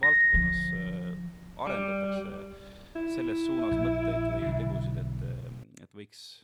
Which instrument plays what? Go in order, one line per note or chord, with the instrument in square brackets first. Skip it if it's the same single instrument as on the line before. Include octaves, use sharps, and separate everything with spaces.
[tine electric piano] A#6
[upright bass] D3 F3
[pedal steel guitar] G3
[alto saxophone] E4
[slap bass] A#1
B1 D3